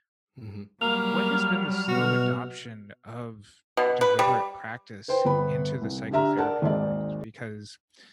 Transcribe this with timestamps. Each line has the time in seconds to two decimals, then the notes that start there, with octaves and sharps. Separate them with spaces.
0.81 F#3 G3 A#3 F6
1.88 B2 F#4
3.77 B2
4.01 B4
4.19 G3
5.08 B4 C5 G5
5.25 G1 B3 B5
5.81 C2
6.11 D3 D4 G4 E5 A#5 F6
6.37 A4 A#4 D5 F#5 A5
6.62 G#1 D#2 G#3 D5 D#5